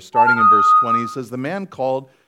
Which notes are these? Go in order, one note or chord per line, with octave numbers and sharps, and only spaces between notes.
A5
F6
D#6